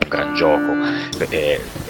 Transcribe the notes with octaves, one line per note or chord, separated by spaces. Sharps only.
F2 D3 F3 D4
F2 F3
F2 C3 F3